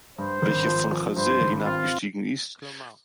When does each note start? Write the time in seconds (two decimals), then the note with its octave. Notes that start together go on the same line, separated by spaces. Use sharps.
0.18 G2 C5
0.42 G#1
0.67 F3
0.92 F3
1.16 G2 C5
1.41 G#1
1.65 C4 F4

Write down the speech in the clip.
welche von Chase hinabgestiegen ist,